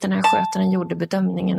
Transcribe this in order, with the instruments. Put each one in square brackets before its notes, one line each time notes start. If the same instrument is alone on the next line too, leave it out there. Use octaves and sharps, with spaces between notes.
[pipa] A5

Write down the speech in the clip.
den här skötaren gjorde bedömningen